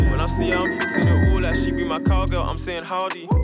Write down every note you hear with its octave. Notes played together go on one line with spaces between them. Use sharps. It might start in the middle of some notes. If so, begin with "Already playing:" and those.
Already playing: F#2 C#3 E3 A#6
A#2 F#3 A#3 E4
B6
A#6
G6
G2 E3 B3 D4 A#6
A#2 F#3 C#4 A#6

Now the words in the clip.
When I see her, I'm fixing it all like she be my cowgirl. I'm saying howdy.